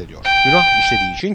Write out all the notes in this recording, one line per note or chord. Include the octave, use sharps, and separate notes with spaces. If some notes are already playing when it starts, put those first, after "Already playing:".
G5